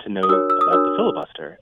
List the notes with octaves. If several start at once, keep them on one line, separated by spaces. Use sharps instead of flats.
D#6
D4 F#4 A#4 C#5 E6
E6
D#6
D4 F#4 A#4 C#5 E6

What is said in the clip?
to know about the filibuster.